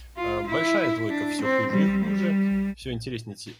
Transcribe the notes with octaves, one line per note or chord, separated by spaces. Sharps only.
F4
E4
D4
C4
G3
G3